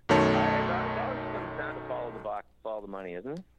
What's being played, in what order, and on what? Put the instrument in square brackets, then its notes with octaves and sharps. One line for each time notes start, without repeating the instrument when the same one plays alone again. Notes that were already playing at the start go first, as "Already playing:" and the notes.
[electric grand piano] B1 F#2 D#3 A3 C#5 A5